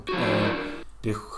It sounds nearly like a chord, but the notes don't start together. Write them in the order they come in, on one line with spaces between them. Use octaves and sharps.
F#4 F3 E4 D4 A#4